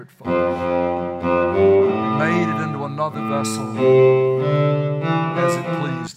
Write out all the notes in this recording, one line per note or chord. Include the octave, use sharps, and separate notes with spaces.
F2
F2
F2
G2
A2
A2
C3
D3
E3
F3
E3